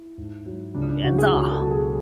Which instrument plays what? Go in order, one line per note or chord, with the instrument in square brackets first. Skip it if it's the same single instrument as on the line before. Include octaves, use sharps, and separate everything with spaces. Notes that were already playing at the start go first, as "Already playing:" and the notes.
Already playing: [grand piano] E4
G#2
F#3
C#2 D4
D4
C#3 E3 F#4
G#4
C#2 F#4
A4
B2 F#3
G#4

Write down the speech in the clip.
元藏，